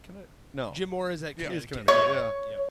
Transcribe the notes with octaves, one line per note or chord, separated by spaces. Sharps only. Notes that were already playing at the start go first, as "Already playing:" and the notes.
C#5 C#6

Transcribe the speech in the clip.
Connecticut? No. Jim Mora is at Yeah. Connecticut. It is Connecticut, Yeah. yeah. Yep.